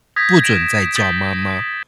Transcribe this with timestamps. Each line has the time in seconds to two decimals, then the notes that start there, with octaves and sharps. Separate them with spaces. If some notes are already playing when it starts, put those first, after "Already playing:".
0.16 D#6 G6 G#6 A#6 B6
0.43 A#6 D7 E7 F7
0.96 D#6 G6 A6 B6 F#7 G7